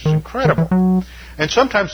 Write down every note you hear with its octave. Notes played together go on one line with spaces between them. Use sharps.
D#3
D#3
E3
F#3